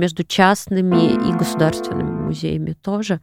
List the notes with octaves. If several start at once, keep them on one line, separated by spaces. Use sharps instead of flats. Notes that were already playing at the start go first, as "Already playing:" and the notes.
A3 B3 F4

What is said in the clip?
между частными и государственными музеями тоже.